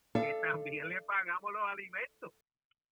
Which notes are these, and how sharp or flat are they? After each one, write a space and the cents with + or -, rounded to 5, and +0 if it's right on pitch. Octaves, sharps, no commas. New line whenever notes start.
A4 +0 D5 +20 F5 -40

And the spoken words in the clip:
que también le pagamos los alimentos.